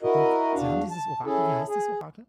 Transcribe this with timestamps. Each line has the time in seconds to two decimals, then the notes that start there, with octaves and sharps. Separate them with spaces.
0.02 E4 F#4 A#4 D#5
0.53 E2 D4 F#4 F5
0.91 A5
1.25 C#4 E4 G#4 A4
1.67 G#4